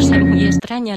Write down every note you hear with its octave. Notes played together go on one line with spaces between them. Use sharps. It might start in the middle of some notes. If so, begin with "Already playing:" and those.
Already playing: F2 C#3 F3 A#3 C#4
A#6